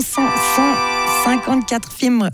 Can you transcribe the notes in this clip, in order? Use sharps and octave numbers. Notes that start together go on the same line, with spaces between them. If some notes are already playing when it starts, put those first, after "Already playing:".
B3 F4 G4 A5 B5 D6